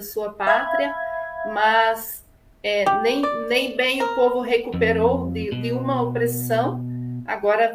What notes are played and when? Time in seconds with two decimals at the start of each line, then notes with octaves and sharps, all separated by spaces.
0.47 E5 F5 B5 G#6
2.86 G4
3.23 D5
4.00 A#4
4.74 F2
5.52 B2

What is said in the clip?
sua pátria, mas é, nem, nem bem o povo recuperou de, de uma opressão, agora